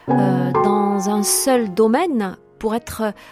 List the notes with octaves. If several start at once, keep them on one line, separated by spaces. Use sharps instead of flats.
C#3 B3 G#5
F#4 A4 G5 A5 C6 D6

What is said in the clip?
euh, dans un seul domaine pour être